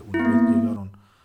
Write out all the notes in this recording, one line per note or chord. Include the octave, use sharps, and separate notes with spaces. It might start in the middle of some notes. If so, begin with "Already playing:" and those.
E4
B3
A#3